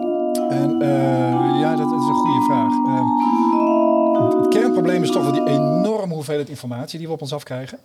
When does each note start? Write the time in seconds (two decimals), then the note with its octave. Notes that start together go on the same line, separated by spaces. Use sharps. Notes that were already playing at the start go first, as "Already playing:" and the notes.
Already playing: B3 D4 F4 D#5 F5
0.38 B3 E4 F#5
0.70 F#5
1.01 G#5
1.31 B3 D4 F4 G5
1.79 B5
1.93 B5
2.02 A#5
2.26 G3 B3 D4
2.86 G#5
2.97 A5
3.08 A#5
3.19 A#3 C#4 E4 B5
3.53 D#5
3.60 E5
3.67 F5
4.14 B3 D#4 F#4
5.07 B3 D4 F4 F5
5.31 D#5